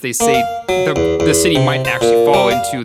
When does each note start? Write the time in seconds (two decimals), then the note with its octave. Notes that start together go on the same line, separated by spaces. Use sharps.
0.20 A#3
0.34 F5
0.69 F#3
0.96 E2
1.20 E2
1.55 C3
1.85 C5
2.01 A#2
2.34 G3
2.51 F5